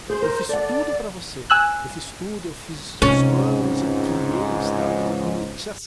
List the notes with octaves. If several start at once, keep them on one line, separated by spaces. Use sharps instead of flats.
G#4 C5 G6
A#4
A4 D5 F#5
G#5 E6 F#6
C#2 G#2 C3 C#4